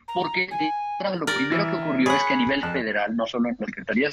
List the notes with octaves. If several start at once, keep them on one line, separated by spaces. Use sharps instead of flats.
A#5
G#5
G4 A#4 D5 A#5
E3 E5
G#4 C#5 F#5 B5
F2 A5 F#6